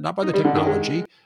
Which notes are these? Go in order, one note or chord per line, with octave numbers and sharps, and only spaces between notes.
D#4
G3
D3
D#3
G#3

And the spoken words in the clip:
not by the technology,